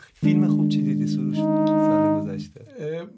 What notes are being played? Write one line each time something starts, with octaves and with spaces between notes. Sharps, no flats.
D#3 G#3 D4
D#4